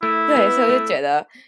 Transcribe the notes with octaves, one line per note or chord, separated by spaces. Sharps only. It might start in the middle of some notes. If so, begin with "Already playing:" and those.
A3 E4
B3
A3